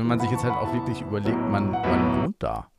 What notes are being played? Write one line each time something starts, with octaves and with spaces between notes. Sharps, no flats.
F#1 E2 E3
F#5 B5
A5 C#6
F#5 B5
F#1 E2 E3 E5 A5
B1 A2 F#3 B3
F#5
B1 A2 F#3 B3 B4 E5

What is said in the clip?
wenn man sich jetzt halt auch wirklich überlegt, man, man wohnt da.